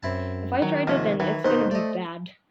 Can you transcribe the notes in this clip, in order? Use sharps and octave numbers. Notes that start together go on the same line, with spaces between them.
F#2 C4 E4 A5
D#3 F#3
D#2 G#2 C3 F3
D#3 E3 F#3
D#2 B2 D#4 C5 F#5
A3 D5 D#5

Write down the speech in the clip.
if I tried it, then it's gonna be bad.